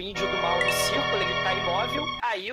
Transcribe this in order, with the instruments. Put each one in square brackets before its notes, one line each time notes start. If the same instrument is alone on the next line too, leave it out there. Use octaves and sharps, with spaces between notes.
[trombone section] E2 B2 [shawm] A#4 [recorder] D5 [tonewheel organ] C#6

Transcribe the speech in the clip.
índio do mal no círculo, ele tá imóvel. Aí